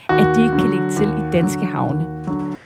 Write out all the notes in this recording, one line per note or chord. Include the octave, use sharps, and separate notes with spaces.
D#2 F#4
D3
F#3
D#2
D3 F#3
D#2
D3 F#3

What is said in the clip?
at de ikke kan lægge til i danske havne?